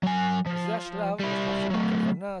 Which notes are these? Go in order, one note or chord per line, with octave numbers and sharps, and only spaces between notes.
F#3 G#5
F3
G3 E4
F#3 A3